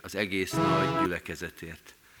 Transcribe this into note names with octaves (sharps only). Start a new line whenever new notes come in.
C#3 E3 E4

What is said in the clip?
az egész nagy gyülekezetért.